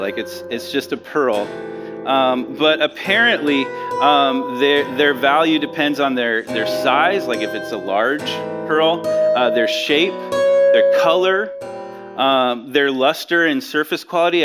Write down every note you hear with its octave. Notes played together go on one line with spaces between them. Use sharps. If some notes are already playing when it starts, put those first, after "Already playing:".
Already playing: F#2 C#3 F3 C5
F2 C3 E3 A3
C3 F3 A#3 C5
B4
B4
G#2 E3 G3 C4
F2 C3 E3 G#3 C4
C5
G#2 E3 A3 C4
D#5
C#3 F#3 B3 D5
C#5
A#2 G3 C4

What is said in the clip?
Like it's it's just a pearl. Um, but apparently, um, their their value depends on their their size. Like if it's a large pearl, uh, their shape, their color, um, their luster and surface quality.